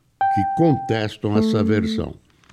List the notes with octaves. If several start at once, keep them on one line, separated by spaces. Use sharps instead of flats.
G5
A3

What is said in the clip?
Que contestam essa versão.